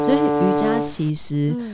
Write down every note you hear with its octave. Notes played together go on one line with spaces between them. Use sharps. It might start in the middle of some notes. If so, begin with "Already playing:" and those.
Already playing: D3